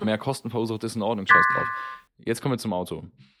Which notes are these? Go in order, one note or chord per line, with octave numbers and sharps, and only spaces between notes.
C6 D6 F#6 G#6 A6 B6